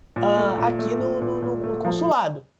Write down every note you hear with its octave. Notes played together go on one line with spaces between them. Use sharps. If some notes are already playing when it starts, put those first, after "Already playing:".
A#2
A3
A#2
A3
A#2
A#2
A#2
A3
F3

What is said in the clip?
uh, aqui no, no, no, consulado,